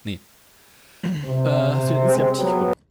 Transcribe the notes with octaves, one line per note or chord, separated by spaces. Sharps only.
C3 C5
G#3 C4
F#3 B3